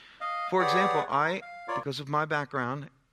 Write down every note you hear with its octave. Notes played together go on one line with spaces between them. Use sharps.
D#5 F5
G4 G#4 B4 C#5 D5 F#5
A#4
F5
F4 A#4 C#5 D5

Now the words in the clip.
For example, I, because of my background,